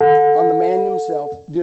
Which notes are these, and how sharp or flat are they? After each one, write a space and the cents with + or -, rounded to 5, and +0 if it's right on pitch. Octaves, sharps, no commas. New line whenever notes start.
A4 +0 F#5 -30